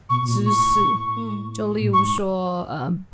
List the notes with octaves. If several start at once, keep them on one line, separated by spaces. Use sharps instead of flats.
B2 C#6
B2
A#2
A2 C#6
A#2
A2
G#2 C#6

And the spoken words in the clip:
知识，嗯，就例如说呃